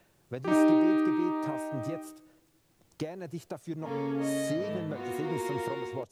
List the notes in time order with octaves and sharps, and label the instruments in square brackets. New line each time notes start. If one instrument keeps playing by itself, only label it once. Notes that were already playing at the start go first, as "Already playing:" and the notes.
[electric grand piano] D#4 G4
[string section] C#3 C#4 [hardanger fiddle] A#3 A4
[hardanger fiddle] D#5
[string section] G#2 E3 A3
[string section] A#3 F4 F#4 [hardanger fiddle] B3
[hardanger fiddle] A#4